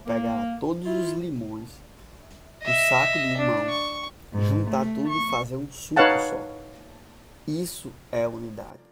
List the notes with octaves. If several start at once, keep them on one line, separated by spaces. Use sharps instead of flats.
A#3
E4 F4
D#5 E5
D4
C#6
G#2
A3
C#6
D#4 B4 C#5 F5 F#5 A5